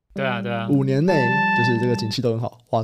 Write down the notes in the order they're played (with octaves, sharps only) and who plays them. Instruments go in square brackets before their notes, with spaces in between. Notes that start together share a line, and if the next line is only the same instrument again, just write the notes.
[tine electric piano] G3
[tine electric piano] F3 G3 [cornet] A5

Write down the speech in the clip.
对啊，对啊，五年内就是这个景气都很好哇！